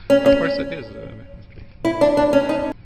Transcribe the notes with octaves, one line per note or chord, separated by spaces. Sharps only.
C#4
C#4
E4
D4
D4
C#4
D#4